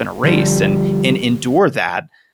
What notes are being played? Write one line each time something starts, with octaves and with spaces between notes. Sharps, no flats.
D3 F3 G3